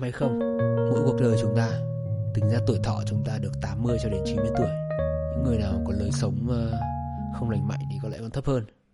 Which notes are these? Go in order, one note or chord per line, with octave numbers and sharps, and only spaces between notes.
A#3 A#4
C#5
A#2 C#5
A#4
A#3 A#4
A#2 C#5
D#3
G#2
G#2 C#5
G#3
C#3
C#2
C#2 D#5
A#4
A#3
C#5
F5
D#3 D#5
D#5
D#2 C#5
D#2
A#3
C#3
D#2
F5
D#2 G#5
G#3
C#3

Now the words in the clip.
hay không? Mỗi cuộc đời chúng ta, tính ra tuổi thọ chúng ta được 80 cho đến 90 tuổi. Những người nào có lời sống ờ, không lành mạnh thì có lẽ còn thấp hơn.